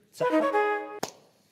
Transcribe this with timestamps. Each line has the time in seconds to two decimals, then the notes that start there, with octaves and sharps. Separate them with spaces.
0.21 B4
0.31 D#4
0.42 C#5
0.53 G#4